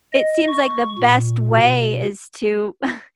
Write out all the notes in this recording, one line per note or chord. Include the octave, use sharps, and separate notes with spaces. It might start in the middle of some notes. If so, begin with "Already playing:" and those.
D#5
C#6
A#2
B2